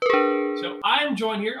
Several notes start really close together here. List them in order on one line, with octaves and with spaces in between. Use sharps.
B4 A#4 G#4 D4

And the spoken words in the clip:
So I am joined here.